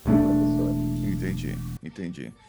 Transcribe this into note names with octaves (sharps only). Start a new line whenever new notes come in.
E1 G2 A3 D4